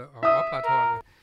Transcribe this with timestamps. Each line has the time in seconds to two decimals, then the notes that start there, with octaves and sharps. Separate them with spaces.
0.23 E5 D#6
0.64 A#4